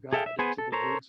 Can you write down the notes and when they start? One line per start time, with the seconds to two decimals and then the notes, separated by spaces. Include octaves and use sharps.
0.13 G#4 A4 E5 F5 G5
0.26 E5
0.39 B3 G#4 B4 C5 G#5
0.58 A4
0.72 A4 A#4 C5 C#5 A#5